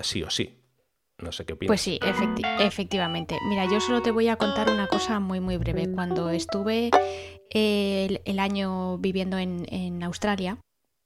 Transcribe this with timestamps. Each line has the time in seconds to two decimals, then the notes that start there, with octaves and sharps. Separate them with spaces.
2.02 F#3 B3 A#4 F#6
2.16 A3 B5 C7
2.44 A3 F5 F#5
2.57 D#6 A6
2.91 G5 F#7
3.31 A#5 B5
3.64 F#4
4.41 C#4
4.67 C5
4.92 F#4
5.47 A1
5.59 A#1
5.74 F#3
5.98 G6
6.11 F#4
6.26 E4
6.49 E5
6.93 G4 D5 F#5